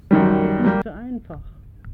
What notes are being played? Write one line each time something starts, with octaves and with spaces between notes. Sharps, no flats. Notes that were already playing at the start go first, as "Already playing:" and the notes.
F#2 D#3 G3
G3 A#3